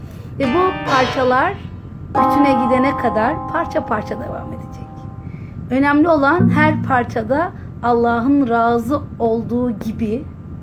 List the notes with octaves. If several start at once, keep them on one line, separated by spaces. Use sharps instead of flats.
D4 D#4 G4 D5 A5
B2 D3 A#3 B3 C6 E7
C4 D#4 G#5
A2 F3 A#3